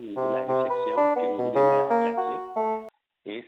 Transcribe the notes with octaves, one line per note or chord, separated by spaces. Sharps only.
C3
C3
B4
D4
B3
B2
C#3
A#3
F#4
A3